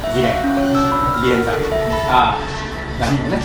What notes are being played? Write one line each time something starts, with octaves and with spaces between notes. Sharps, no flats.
E5
F5
C#4
C#5
E6
B5
F6
A#4
A4
E5
B5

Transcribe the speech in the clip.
ギレン。ギレンさんああなるほどね。